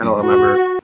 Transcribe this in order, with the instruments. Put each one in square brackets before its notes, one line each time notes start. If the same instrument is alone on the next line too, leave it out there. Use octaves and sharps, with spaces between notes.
[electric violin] F#4